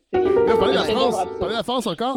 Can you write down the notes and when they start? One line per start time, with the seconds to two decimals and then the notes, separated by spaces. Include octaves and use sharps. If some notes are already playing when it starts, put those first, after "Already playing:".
0.14 F#4
0.25 G4
0.36 A#4
0.47 A4
0.59 G4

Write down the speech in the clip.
C'est Là, vous parlez de la France. parlez de la France encore?